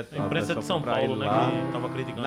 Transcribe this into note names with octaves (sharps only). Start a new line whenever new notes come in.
D3 A3
C3 E3 D#4 E4 C#6